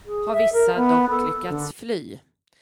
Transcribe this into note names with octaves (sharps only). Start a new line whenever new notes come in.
G#4
E5
A#4
B3
A4
D3